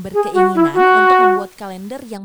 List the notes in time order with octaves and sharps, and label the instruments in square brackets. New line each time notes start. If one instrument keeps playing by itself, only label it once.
[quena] G#4
F#4
E4
F#4